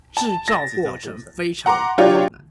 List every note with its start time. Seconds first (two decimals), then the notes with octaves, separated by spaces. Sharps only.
0.17 A5
0.48 A6 A#6
1.66 F#5 A#5 C6 D6
1.98 F#3 D4 F4 G4 C#5 D5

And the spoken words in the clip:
制造过程非常高耗能。